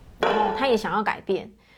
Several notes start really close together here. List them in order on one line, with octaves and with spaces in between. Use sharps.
A#4 B5 A4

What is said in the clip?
然后他也想要改变，